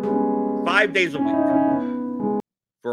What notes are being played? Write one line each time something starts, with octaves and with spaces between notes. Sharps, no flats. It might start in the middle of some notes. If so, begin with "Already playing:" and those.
Already playing: G3 G#3 B3
C#4
C#4
E4
D#4
C#4
B3
G#3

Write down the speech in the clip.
five days a week for